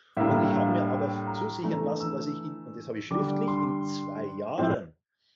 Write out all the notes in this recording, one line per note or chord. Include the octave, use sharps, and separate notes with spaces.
A2 G3 A#3 D4 E5
F5
G5
A#5
E3 A3 D4 A#5
E6
D3 G3 D4 D6
C6
A2 F3 C4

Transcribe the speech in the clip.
und ich habe mir aber zusichern lassen, dass ich in, und das habe ich schriftlich, in zwei Jahren